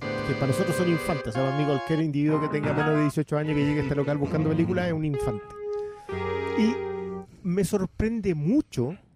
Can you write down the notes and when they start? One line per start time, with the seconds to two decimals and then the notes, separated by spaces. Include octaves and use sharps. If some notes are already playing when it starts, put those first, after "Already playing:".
0.02 A2 D3 B3 G4 G#4 C5 D5 C6
1.35 F4 C#5 G#5
2.28 F1 D#2 C6
2.51 G#3
2.63 B1 F#3
2.77 A#3 F#5 D#6 F6 G#6
2.91 E5 C6
3.44 A4 B4
4.23 F2 G#2 F3
5.14 G#4
6.09 F#2 G4 G#4 A#4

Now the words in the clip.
que para nosotros son infantes. O sea, para mí cualquier individuo que tenga menos de 18 años que llegue a este local buscando películas es un infante. Y me sorprende mucho